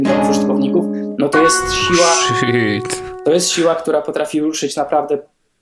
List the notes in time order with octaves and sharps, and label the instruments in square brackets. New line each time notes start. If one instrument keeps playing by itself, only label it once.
[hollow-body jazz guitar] G#3 C#4 D4 G#4 D#5
[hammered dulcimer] F#4 F#5 C6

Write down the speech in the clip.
milionów użytkowników, no to jest siła, Shit. to jest siła, która potrafi ruszyć naprawdę